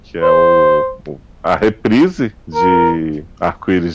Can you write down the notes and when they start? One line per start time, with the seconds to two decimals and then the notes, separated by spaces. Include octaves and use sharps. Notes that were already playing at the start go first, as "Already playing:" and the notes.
0.22 C5
2.54 A#4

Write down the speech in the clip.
Que é o, o- a reprise de Arco-Íris